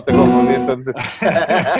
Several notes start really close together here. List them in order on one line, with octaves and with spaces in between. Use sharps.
B3 F4 F#4 A#3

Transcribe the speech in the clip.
te confundí entonces.